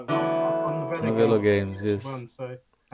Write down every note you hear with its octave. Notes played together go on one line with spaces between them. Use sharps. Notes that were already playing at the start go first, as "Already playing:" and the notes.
D3 E3 F#3 A3 B3 E4